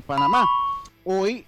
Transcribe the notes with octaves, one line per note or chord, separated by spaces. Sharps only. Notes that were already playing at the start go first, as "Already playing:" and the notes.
B5
C#6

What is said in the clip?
Panamá. Hoy